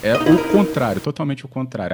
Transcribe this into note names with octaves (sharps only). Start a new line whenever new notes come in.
D#5
D#4
E4
D#4
A#4